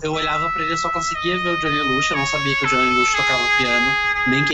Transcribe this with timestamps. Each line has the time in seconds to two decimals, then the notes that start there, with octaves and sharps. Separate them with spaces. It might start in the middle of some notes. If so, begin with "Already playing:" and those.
0.15 E5
1.15 D#5
1.65 D#5
2.14 C#5
2.65 A4
3.14 G#4
3.64 G#4
4.15 G#4